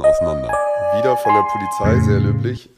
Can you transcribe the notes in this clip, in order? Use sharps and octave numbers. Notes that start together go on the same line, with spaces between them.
D#5
D5 G#5
G#5 C6
F2 A2 C#3